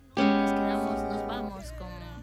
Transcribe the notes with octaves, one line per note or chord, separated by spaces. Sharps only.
G#3 B3 C#4 G4